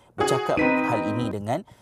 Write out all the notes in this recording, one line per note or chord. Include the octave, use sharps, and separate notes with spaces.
F#4 G#4
C4 D#4 B4 B6 D#7